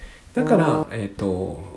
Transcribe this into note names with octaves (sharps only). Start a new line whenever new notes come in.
D#3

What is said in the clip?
だから、えーと、